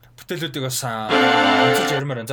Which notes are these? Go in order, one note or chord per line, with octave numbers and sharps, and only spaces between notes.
C4 D4 A4 F5 F#5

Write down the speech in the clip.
бүтээлүүдийг бас онцолж ярмаар байна.